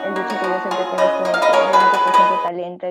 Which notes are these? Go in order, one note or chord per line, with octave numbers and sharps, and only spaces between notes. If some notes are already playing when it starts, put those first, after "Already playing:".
Already playing: C#4 D#4 F#4
A#3
D#4 F#4
F3
F#3 F4 G#4
C#3 B4 D#5
A#3 D#5
F5
B4 D#5
G#3 A#4 C#5
G#4 B4
G#3
G#4 B4
G#3
B4 D#5